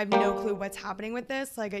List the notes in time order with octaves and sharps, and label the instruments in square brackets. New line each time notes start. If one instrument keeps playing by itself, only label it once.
[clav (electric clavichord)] G3 A#3 G4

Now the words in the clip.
have no clue what's happening with this. Like I